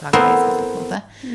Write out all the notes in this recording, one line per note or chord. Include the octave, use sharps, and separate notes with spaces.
B3 C4 E4 A4 A#4 C5